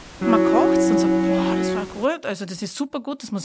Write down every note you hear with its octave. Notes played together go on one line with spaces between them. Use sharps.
F#3 C#4 E4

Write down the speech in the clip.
man kocht und sagt, boah, das war gut, also das ist super gut, das muss